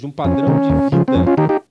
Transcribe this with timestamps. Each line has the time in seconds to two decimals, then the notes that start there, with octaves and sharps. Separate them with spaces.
0.24 F2 C#4
0.47 C3 D#3
0.70 D#2
0.92 C#3 F3
1.08 C4
1.14 F2 C#4
1.27 C#4 F4
1.37 D#3 D#4 G4
1.49 D#4 G4